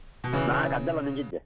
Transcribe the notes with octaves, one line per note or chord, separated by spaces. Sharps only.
B2
C#3 E3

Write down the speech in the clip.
معك عبد الله من جدة.